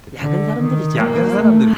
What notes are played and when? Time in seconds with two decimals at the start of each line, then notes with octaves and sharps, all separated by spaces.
0.20 D3
0.60 D#3
1.00 A#3
1.39 A3